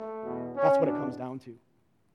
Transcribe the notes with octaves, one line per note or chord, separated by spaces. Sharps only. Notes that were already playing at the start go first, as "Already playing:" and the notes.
Already playing: A3
E2 B2
C#4
E2 B2 D4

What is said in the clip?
That's what it comes down to.